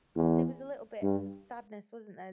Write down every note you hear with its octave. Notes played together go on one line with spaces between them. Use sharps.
E2
G2